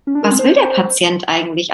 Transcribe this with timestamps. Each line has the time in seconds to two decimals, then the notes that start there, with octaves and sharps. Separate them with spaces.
0.07 C#4
0.15 D4
0.23 A#4
0.31 C4
0.39 C5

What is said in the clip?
was will der Patient eigentlich?